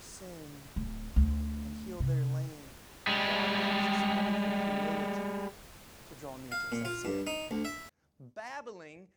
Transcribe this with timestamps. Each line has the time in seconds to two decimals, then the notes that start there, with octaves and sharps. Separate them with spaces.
0.76 D1
1.16 D2
2.00 C3
3.07 G3 G#3
6.52 F5
6.72 A#2
6.85 F4
7.05 G2
7.27 D#4
7.51 D2
7.65 E5